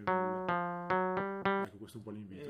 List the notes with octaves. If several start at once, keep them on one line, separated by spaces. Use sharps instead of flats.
F#3
F3
F#3
G3
G3